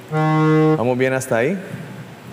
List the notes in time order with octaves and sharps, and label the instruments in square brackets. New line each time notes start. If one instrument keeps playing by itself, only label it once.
[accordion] D#3